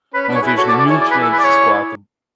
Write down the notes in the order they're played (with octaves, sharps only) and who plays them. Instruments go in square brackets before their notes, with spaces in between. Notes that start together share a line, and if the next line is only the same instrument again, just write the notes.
[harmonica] C#4 [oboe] B4
[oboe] B4
[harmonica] B3 D4
[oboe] C#5
[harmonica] E4 G#4 [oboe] B4
[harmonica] F#4 A4 [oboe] C#5
[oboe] D5
[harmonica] F#4 A4
[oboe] D5
[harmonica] E4 G#4 [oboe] C#5
[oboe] D5
B4
A4
B4
D5
C#5